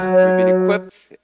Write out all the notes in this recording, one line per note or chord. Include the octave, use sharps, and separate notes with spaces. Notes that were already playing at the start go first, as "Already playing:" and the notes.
Already playing: F#3
C#5